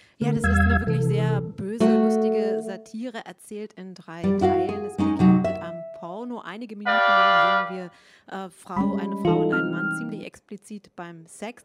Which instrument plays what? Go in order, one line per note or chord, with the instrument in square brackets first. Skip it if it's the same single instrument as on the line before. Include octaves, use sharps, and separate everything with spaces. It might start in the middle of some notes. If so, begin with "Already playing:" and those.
[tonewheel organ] D3 A3 A#4
E2 G3 F5 E6 G#6
C3 E3 A4
[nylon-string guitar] A3 F#4
G3 D5
E4 F#4 E5 F5
G#4
G#3 C#4 D#4
C3 F#3 D#4
E5
[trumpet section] G4 B4 D5 [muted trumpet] F5
[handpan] G3 G#3 C#4 [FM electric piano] B5
[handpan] E3 D#4 [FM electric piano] F4 A4
[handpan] C4 [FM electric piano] F6